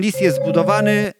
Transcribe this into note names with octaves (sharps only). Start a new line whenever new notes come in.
C#3 C5
C#5
G#3
C#5
C#3
D#5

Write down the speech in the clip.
list jest zbudowany?